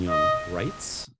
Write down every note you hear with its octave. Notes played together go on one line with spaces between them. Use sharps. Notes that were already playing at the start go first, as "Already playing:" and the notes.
D#5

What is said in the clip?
Young Writes.